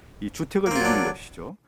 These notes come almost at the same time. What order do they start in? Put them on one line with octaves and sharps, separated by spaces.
A#3 C4 F4 F#3 D4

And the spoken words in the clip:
이 주택을 지르는 것이죠.